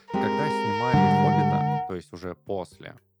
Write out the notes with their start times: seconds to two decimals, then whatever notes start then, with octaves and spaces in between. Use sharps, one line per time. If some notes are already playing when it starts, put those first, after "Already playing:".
0.13 G#3 C4 G4 A#4
0.94 G#2 D3 G3 G#3 D4 F#5